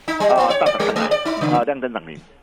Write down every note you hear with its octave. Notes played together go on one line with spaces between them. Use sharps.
D#4
G3
B3
C#5
D5
G3
G#3
D5
D#4
C#3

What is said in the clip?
啊、大涨上来，啊、亮灯涨停，